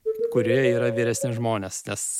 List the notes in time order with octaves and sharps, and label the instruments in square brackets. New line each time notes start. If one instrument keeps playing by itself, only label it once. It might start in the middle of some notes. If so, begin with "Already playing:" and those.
[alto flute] A4
A#4
B4
C5
C#5
C#5